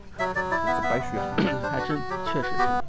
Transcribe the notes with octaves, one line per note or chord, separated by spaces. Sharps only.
F#3 E5
F#3 D5
E4 D5
B3 E5
B3 E5
B3
G3
D4
G3 D5
D4 C5
F#4 B4
A4
F#4
F#3 G4
E4 A4
F#4 B4
B3 G4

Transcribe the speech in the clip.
是白学。还真确实是，